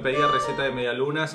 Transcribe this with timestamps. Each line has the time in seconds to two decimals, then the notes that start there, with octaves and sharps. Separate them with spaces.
0.13 D5
0.43 A#4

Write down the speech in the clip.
pedía receta de medialunas,